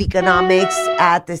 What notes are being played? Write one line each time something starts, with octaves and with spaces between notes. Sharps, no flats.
F#4
E5